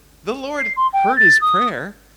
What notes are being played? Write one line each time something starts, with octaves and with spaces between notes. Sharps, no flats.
C7
C6
G5
A6
D#6